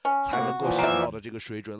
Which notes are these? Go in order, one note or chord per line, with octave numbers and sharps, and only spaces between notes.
C#4
A2 A#3 F#4
A#2 E3 F3
A#3 E5